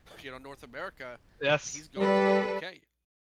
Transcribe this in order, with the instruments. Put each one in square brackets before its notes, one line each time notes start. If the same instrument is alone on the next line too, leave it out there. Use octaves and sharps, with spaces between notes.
[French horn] G3 [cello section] A4 B4 D5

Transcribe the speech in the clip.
you know North America. Yes. He's going to the UK.